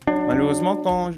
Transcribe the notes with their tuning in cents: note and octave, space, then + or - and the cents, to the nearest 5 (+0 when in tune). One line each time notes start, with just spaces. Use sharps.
F#3 +0 D4 +30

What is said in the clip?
malheureusement, quand,